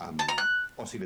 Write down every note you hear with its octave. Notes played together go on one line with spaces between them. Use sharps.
A5
A#5
F#6